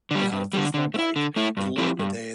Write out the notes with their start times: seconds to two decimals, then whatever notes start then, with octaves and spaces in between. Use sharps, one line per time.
0.11 D3 G3
0.32 G2
0.53 D3 G3
0.74 D3
0.94 A3
0.99 E4
1.16 D3
1.36 A3 E4
1.57 G2
1.78 F3 C4 E4 G4
1.99 G2